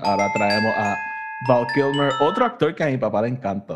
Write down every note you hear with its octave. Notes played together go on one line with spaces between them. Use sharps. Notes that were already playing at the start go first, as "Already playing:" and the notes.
A5
C7
E7
G#6
D#7
A#5
A6
F#7
E6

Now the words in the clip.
Ahora traemos a Val Kilmer, otro actor que a mi papá le encanta.